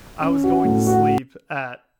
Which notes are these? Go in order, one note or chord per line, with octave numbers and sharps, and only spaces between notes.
C#4
F#4
A2
F#4